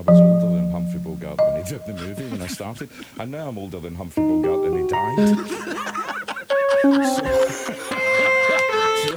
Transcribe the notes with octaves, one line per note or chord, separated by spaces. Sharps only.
F3
D#5
D#4
G4
F#4
A#5
G#3
C#5
C#4
C4
C5
C5
A4